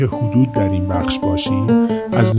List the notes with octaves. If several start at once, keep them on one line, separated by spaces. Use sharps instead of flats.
D4
D4
D4
C4
D4
C4
A#3
A3
F#3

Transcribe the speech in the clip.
حدود در این بخش باشیم از